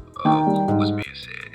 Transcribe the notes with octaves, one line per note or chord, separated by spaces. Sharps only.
D#3 G5
G3
G#2